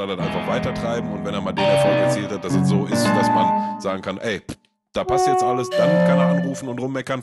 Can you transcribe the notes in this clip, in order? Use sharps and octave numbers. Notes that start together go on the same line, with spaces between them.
E2 G#3
C#3 D5 G5 A#5
C3 B3 D#4
F#2 C#3
A#2 D4
G#3 A5
F#4
F3 D5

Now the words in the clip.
er das einfach weitertreiben und wenn er mal den Erfolg erzielt hat, dass es so ist, dass man sagen kann, ey, da passt jetzt alles, dann kann er anrufen und rummeckern.